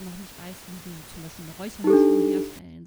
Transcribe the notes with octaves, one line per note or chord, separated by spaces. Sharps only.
D4 D#4 G4 A4